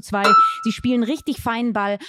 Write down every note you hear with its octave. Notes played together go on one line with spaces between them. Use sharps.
E6 F6